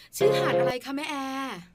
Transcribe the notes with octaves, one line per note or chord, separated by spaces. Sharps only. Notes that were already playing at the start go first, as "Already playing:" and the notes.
C#3 F3 G#3 C#5
C#3 F3 G#3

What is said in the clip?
ชื่อหาดอะไรคะแม่แอร์